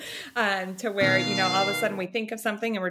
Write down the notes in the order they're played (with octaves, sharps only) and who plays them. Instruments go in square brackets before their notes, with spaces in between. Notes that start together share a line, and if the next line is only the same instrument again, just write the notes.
[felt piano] B2 D#3 [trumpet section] F5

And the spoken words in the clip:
um, to where, you know, all of a sudden we think of something and we're